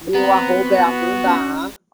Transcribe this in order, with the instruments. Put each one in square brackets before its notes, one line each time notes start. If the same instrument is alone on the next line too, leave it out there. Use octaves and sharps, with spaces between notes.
[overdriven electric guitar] B3 [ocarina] C4 [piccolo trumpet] A#5
[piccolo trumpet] F#4
[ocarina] C#4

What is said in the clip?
Meu arroba é Amanda A.